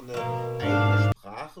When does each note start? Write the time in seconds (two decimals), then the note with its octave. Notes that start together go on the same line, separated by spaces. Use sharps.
0.14 B2 A#3
0.62 G#2 D4 F5